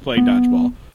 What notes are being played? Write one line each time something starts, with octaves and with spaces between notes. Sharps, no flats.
B3